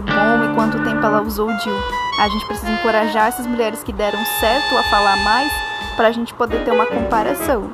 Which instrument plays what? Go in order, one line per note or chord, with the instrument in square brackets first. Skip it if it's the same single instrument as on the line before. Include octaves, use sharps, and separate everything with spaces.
[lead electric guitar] D2 D4
[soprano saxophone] F5
B4
B5
C#6
C6
G#4
F4
D#4
F#5
D4
[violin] G#4 A5
[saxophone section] B3 C4 D4 D#4 F4 G#4
G#4 B4
F#2 D3 G3
C3 E3
F3 F#3 E4 F4
D2 G#2 D#4 E4 G#4